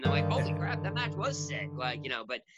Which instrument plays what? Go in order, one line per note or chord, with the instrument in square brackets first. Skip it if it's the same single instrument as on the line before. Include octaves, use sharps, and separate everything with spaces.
[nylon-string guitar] G2 D3 D#3 F5